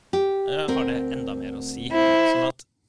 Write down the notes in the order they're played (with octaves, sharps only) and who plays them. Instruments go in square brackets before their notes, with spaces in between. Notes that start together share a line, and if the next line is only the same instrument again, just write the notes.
[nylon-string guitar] G4
D2 C4 A#4
[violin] E4 C5